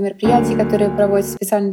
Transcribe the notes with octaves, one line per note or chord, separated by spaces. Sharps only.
D2 D3 F#3 A#3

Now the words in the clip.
мероприятий, которые проводятся специально